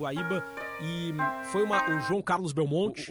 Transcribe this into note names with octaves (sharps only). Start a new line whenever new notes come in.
C#4 A#4
D5 D#5
C4 E5
C4 D#4 A#5 D#6